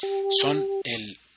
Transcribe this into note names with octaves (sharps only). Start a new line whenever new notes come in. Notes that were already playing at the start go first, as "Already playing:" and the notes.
G4